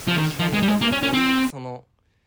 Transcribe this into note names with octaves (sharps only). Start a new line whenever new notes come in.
F3
D#3
F3
G#3
G3
G#3
A#3
C#4
C#4
C4